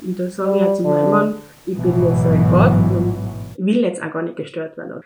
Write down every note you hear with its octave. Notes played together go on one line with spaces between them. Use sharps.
G3
D3
A1 G#2 B2 E3 F#3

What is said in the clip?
Und da sage ich auch zu meinem Mann, ich bin jetzt da im Bad und will jetzt auch gar nicht gestört werden.